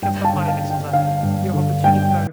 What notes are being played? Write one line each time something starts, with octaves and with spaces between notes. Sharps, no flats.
G2 G5
F5 A5
D3
F5 A5
D3
G5
D3 F5
G2
D3
G2 G5